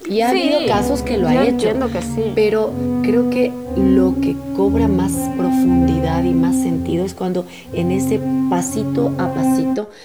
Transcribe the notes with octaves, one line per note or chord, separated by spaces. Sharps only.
C4
C#2 C3 B3
B3
D#2 C#3 A#3
F#2 C#3 B3
D#2 C#3 C4
C#4
E2 B2
C4
D#2 C#3
F2 C3
F#2 C#3 C4
C4
F#2 C#3 C#4
C4